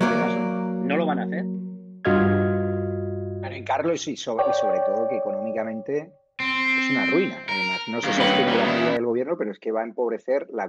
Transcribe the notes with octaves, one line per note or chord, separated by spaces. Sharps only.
F#3 A#3 D5
G2 F4 F#4 D#5 F6 G#6
C#5 D5 G5
C4
A#4
G2 A#3
C#4 B4
G3 A#3
E2 E4